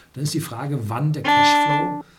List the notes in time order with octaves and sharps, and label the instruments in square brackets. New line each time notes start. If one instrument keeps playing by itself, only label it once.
[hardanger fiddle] D4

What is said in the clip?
Dann ist die Frage, wann der Cashflow